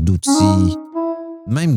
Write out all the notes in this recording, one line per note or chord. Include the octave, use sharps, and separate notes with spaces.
C#4
D#4
E4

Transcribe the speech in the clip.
d'outils, même